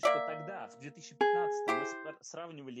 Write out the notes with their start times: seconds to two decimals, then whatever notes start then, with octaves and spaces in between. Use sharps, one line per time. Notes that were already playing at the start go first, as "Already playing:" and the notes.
0.03 A#3 D5 E5
1.21 G#4
1.68 E4 G4 C5